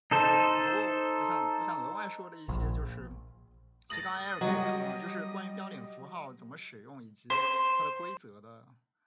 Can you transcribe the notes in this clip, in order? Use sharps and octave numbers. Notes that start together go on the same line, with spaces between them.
D#4 A4 C5
A#1
D#6 A6 A#6 F#7
F#3 G3 D#5
C5